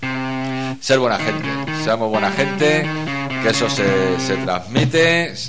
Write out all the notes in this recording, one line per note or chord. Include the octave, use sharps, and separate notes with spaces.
C3
D#3
C#3
D#3
G3
G3
F3
D#3
C#3
C3
C#3
C3